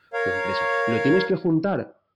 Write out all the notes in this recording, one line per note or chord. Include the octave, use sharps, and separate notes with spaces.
A#4 C#5 F5